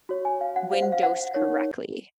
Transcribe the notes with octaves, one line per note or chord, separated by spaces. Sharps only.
F#4 C#5
G#5
F5
F#5
F4 C5 F5
F#5
F5
F#5
D#4 A#4 C#5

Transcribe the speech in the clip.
when dosed correctly.